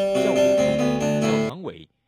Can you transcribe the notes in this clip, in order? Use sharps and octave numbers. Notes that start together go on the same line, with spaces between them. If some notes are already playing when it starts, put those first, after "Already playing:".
Already playing: G3
C3 F#4
G3 D4
D2 C4
D2 B3
D2 D4
A2 E4